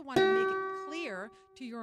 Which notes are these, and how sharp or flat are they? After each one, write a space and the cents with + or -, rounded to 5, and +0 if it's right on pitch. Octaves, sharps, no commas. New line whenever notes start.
G4 -40